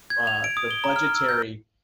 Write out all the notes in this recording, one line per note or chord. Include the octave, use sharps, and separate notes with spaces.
G#6
F7
D7
D#6
G7
A#5
F6
E6
G6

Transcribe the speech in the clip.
uh, the budgetary